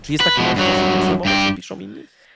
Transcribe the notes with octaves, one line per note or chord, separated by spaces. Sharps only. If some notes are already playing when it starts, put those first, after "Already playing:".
B4
B2 G#3
G2 F#3
G2 G4